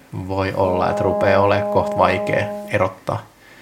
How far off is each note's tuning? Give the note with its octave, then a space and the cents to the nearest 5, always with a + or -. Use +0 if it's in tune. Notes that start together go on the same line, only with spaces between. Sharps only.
G#3 -15